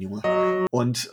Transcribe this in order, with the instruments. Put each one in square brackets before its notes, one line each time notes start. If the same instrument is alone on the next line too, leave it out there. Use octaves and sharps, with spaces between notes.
[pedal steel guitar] F#3 [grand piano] D#5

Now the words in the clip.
Junge. Und